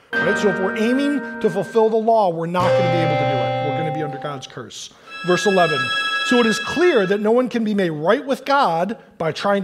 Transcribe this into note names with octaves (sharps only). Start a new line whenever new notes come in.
F#2 F#3 G3 A#3 A#4 D#5 G6
B2 C4 C5 D5
E6 G#6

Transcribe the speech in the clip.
Right? So if we're aiming to fulfill the law, we're not going to be able to do it. We're going to be under God's curse. Verse 11 So it is clear that no one can be made right with God by trying